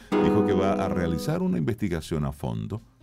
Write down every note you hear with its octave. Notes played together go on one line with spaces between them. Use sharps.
G3 B3 D#4 F4 G#4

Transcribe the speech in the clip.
dijo que va a realizar una investigación a fondo